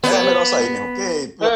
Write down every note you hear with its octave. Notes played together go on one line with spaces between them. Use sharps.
B3